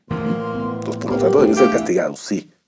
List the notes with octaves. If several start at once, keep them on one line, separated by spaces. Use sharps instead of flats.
A2 E3 F3 A#3 C6
B3
A#3 B3 G4
A3 C#4 D4 G4
G4 F5
E3 E4 F5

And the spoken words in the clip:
Entonces, por lo tanto, deben ser castigados, sí,